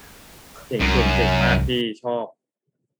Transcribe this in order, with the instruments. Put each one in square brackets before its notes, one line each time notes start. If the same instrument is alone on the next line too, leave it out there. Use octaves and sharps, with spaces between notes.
[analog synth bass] C2 [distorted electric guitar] F#2